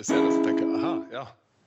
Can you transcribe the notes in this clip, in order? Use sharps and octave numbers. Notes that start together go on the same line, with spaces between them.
C#4 D#4 E4 G#4